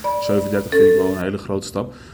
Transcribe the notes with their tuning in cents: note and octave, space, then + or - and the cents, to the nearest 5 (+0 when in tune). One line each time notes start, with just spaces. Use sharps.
D5 +5 B5 -30
C#4 +0 A4 +25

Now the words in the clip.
37 vind ik wel een hele grote stap.